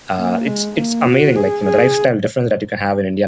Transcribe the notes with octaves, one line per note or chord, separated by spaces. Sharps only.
A#3
G#3
A#3
F#4
G#4
G#4